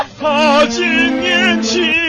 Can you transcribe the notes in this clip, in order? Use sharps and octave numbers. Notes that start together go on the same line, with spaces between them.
A#3
C4
A3
A#3